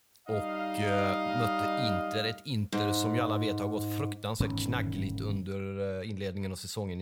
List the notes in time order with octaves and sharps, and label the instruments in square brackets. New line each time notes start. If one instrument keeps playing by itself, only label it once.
[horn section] G3 D#4 D#5 F5
[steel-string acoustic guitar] G#2
[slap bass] E1 G#2 D#3 C#4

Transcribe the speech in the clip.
och och Eh, mötte Inter. Ett Inter som ju alla vet har gått fruktansvärt knaggligt under eh, inledningen av säsongen